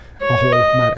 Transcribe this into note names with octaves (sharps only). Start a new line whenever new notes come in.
C#5
D#5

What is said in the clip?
ahol már